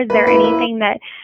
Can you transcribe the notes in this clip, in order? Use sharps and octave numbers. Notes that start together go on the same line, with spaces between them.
A#3 B4
E4 B4
E4 B4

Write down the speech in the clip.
Is there anything that